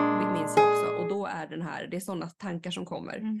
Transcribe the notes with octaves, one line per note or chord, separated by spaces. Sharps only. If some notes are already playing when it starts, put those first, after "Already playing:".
Already playing: A#2 G#3 D4
G#4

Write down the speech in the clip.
Mm. minns jag också. Och då är den här, det är sådana tankar som kommer, Mm.